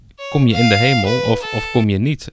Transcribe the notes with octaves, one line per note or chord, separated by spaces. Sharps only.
C#5
F5
B4
A4